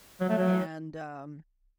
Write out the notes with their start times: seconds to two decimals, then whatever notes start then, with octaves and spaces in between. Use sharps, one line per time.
0.20 F#3
0.29 A3
0.37 F#3